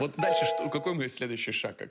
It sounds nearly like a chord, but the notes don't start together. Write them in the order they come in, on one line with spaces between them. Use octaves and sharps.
G#5 E5 B4 A#4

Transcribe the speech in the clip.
Вот дальше что, какой мой следующий шаг?